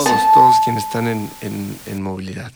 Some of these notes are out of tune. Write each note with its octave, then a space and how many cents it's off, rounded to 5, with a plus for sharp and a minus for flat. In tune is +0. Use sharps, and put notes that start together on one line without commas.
A5 -10